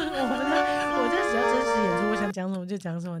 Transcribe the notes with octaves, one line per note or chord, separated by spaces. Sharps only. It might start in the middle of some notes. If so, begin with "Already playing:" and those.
Already playing: F#4
D4 F5
F#4
D5
D4
F4
G#4
A#3
A#3
F4
G#4